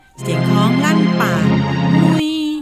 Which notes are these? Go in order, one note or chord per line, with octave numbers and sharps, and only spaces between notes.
C3 F3 G#3 C6
F2 C#3 F3 G#3 A#5